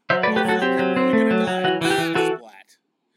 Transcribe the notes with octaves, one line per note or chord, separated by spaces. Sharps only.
F#3 C5 E5
B4 D5
A3
G4 B4
F#3 F#4 A4
C4 G4
F#3
C4
A3
F#3
F#3
E3 F#4
E3 F#4
G4
E3
E3 F#4 A4